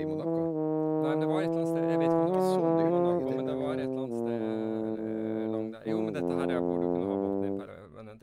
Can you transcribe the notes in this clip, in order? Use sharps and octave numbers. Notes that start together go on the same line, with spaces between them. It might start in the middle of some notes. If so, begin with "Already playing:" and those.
Already playing: D#3
E3
D#3
E3
F#3
E3
F3
C3
A#2
A2
A2
A2
F2
G2